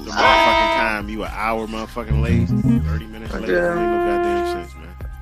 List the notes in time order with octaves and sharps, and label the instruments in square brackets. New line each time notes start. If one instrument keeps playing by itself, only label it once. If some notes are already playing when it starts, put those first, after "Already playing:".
[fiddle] D#4 E4
[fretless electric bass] C#2
F2 A#2
B2 G#3
C3 A3 A#3
D#2
[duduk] F4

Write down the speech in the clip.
The my. motherfucking time. You an hour motherfucking late. Thirty minutes late. Yeah. That make no goddamn sense, man.